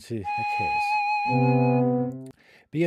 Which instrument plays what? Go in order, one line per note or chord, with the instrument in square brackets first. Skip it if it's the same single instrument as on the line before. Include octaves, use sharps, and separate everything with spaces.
[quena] G#5
[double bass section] C3 [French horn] B3